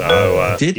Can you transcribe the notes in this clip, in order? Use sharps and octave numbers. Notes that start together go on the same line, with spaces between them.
B4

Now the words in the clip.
uh, I did